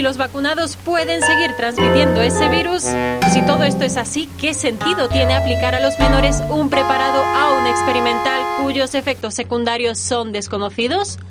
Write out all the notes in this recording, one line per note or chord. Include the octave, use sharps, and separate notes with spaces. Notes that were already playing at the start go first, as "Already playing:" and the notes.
B4
D#5 A#5 B5
F2 D#4 E4 G4 A4 C5 B5 F#7
F3 B3 G#4 A5
B2
B2 F3 G3 G#4 G5
C3 G3
G#3
F2 E5
F#1 D3 A#3
F4 G#4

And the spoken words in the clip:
los vacunados pueden seguir transmitiendo ese virus, si todo esto es así, ¿qué sentido tiene aplicar a los menores un preparado aún experimental cuyos efectos secundarios son desconocidos?